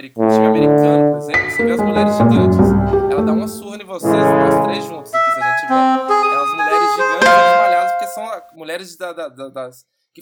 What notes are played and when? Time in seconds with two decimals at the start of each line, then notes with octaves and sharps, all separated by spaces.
0.19 A2
0.57 D3
1.34 B6
1.59 A#3
1.79 G#3
1.96 G#3
2.20 A#2
2.35 F#2
2.59 C2
2.93 G4
3.18 A3
4.03 A2 C#3 E3 G#3
5.14 E5
5.41 G#5
5.69 C4
6.10 G#4
6.23 D#6
6.59 G#5
6.71 G#4
6.99 C5
7.22 C5 F5